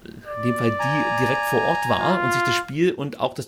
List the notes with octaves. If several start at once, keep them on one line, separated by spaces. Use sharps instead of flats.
D5
G#5 A#5
F4